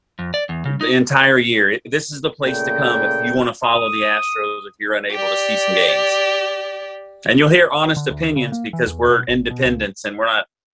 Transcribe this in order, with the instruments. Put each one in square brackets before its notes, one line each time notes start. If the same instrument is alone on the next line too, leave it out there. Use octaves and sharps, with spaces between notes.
[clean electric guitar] F2
D5
E2
C#3
D#4
[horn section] A#2 C#3 A3 G5
[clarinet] D#6
[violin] G4 D5
[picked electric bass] D3
D2
C#3
A#3
E3
E2
B2
G#1
B2
C#2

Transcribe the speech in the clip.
the entire year. This is the place to come if you want to follow the Astros if you're unable to see some games. And you'll hear honest opinions because we're independents and we're not